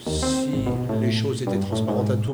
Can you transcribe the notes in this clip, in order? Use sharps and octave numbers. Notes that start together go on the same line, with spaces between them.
D#2
C4
G#1
B2
A2
G2
A2
G#2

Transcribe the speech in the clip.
si les choses étaient transparentes à tout